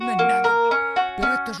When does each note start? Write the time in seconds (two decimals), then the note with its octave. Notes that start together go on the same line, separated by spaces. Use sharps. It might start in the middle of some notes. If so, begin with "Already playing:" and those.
Already playing: F#4
0.19 A#3
0.44 A#4
0.71 C#4
0.96 F#4
1.23 C#4